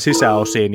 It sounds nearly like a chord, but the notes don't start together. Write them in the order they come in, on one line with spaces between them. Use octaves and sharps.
E4 A#4 A4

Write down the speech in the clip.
sisäosiin,